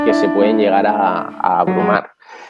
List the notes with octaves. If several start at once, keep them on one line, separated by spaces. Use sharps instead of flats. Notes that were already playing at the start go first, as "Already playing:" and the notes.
Already playing: D4
E4
A3
F#3
G#3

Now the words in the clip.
que se pueden llegar a, abrumar.